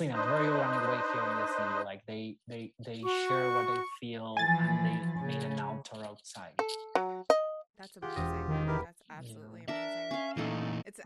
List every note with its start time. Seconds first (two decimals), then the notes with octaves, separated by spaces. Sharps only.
0.13 D4 D#4 B4 C5 D#5
3.03 F#4 C#6
4.37 E3 F3 G#5 A6
5.19 C#3
6.59 A4
6.95 F#3
7.30 D#5
8.02 F4 G4 G#4 F#5 G5
8.16 E1 D#6 A#6
8.48 D#3
8.67 E4 G4 A#4 B4
9.68 D4 A#4 E5
10.11 C#4 F5
10.37 A#2 E3 A3 D#4 A4